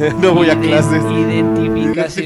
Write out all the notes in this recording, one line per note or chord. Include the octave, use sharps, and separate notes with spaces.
A2
A2
A2
A2
A3
A2
A3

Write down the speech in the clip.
no voy a clases. Identificación.